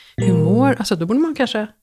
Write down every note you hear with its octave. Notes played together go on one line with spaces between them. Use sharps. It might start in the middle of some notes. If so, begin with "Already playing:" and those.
A#2 G3 A#4